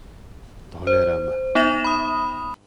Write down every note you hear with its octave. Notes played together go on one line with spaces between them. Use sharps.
C5
B3 D#4 E5 A#6 E7 F7
B5 D#6